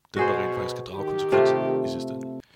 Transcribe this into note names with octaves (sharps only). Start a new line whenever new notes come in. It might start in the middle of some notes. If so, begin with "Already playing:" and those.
B2 F#4 G#4 C5
D#3 G4
C3 A3 F4